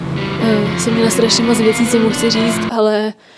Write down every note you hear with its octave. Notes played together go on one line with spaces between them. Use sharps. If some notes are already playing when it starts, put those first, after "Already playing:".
Already playing: F2 C#3 E3
G3
F#3
F3
E2 C3 F3 F#3
F#3
G3
B3
A#3
B3
D4
A2 F3 E4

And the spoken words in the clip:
uh, jsem měla strašně moc věcí, co mu chci říct, ale